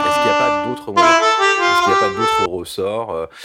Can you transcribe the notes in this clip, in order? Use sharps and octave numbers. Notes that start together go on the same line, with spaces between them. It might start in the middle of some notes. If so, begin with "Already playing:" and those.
Already playing: D4
F4
E4
A4
G4
F4
F4
G4
A4